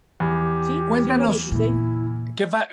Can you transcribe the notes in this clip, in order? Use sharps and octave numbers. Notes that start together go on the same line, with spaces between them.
E2 G4
A#2 C#3 E4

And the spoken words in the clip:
Sí, cuéntanos. Que